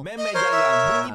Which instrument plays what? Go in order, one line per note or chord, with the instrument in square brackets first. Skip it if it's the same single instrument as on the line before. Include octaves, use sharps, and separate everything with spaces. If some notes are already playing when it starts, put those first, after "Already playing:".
[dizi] D#5
[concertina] A#4 C#5 [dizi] C5
[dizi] E5